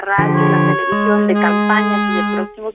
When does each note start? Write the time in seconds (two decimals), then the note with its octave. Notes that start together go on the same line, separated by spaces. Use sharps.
0.18 D3 F3 G4
0.34 C#5
0.92 G#3
1.35 G#4